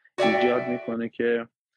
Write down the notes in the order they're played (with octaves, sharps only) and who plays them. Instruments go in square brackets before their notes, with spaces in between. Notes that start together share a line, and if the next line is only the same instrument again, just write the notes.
[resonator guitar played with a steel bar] F#4 D5 E5 G5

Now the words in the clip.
ایجاد می‌کنه که